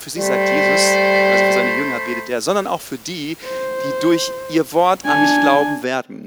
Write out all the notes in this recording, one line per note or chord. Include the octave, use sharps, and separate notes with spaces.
G3 A3 C5 B5
C5
D4 G#5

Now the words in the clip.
für sie, sagt Jesus, also für seine Jünger betet er, sondern auch für die, die durch ihr Wort an mich glauben werden.